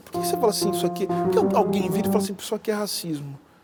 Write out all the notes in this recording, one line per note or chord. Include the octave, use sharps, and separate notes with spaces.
F3 F4
F3 F4
F3 F4
F#3 F#4
G3 G4
G#3 G#4
G3 G4
F#3 F#4
G3 G4
G3 G4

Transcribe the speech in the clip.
Por que que você fala assim, isso aqui? Por que alguém vira e fala assim, isso aqui é racismo?